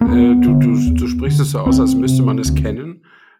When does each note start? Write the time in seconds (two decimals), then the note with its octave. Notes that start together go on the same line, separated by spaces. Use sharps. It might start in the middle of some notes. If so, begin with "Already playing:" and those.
0.01 A#3
0.07 D#2 B3
0.48 D3
0.87 D#2
1.27 D3
1.66 D2 C4
2.06 C3
2.46 D2